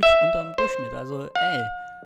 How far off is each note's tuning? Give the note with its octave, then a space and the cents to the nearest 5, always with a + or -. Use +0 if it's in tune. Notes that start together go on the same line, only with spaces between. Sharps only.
E5 +0
C5 +10
F5 +45